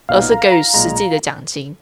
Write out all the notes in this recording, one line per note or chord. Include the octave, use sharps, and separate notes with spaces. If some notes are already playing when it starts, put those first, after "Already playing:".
B1 A#2 F#3 B3 D#4 F5
A#5
A#5
B1 A#2 G#3 A#5